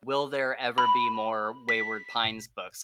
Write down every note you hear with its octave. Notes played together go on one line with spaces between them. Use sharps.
B5
B6